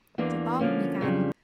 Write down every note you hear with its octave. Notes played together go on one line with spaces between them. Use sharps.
E2 E3 A#3 D4
D3 F3 A#3 C#4
F2 C#3 G3 D4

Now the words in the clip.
จะต้องมีการเอ่